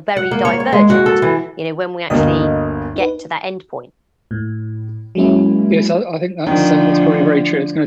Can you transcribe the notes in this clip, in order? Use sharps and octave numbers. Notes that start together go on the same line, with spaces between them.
F#5
A#3
C#5
C#5
G#3
F#4
A4
E3
G1 D2 A#3 D#5 D#6
D#4 B4
A2
F#3 G#3 A#3 C#4 E4
D3 D#3 F3 A3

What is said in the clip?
very divergent. You know, when we actually get to that end point. Yes, I, I think that's uh, that's probably very true. It's going